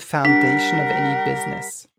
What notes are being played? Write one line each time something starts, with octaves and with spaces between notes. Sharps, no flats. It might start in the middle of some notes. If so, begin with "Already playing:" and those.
G3 D4 A#4 F#5 B6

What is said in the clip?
foundation of any business.